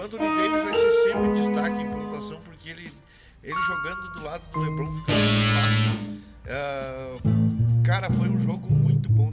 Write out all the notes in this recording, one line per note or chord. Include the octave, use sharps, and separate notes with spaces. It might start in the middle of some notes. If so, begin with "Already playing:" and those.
D#4
A4 A#4 F7
G#3 B3
C#6 F6
D#3 C6
A2 G#3 D4
A2 E3 A3
A#2
B2 F#3 G#3 A#3
A#2 D3 G3
A2